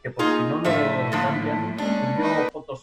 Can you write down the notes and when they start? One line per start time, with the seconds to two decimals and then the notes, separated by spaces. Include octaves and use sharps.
0.19 A#3 D#4 F4 G#4 D#5
0.64 A2 F3 A3 D4 E5
1.12 D3 F3 A#3 D4
1.78 G#3 A#3 C#4 D4
2.19 A#3 D#4 B4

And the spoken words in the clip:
que por si no lo sabían, subió fotos